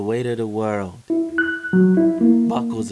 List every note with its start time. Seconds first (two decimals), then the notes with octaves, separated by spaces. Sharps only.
1.10 E4
1.38 F#6
1.73 F#3
1.97 E4
2.21 A#3